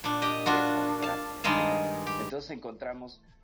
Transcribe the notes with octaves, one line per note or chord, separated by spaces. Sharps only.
A#2 D4
G4 D#5
D4 F4 F#4
F5 A5
G2 D#3 G#3 D#5 F5 A5
G4